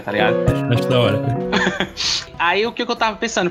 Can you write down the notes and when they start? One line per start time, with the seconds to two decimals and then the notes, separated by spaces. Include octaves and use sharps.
0.09 B4
0.18 F3 B3
0.28 C#5
0.47 C#3 D#5
0.75 F#3 B3 C#5
0.92 B4
1.04 C#3 C#5
1.23 F5
1.33 F#3 B3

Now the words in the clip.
tá ligado? Acho da hora. Aí o que que eu tava pensando?